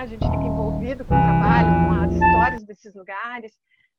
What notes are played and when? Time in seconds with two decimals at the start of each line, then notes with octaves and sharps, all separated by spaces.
0.21 D#1
1.10 C2 E3
1.43 A#1 E2
2.21 A5